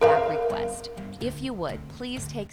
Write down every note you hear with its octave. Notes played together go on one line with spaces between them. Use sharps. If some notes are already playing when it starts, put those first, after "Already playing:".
A#4 E5 F5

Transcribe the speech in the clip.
back request. If you would, please take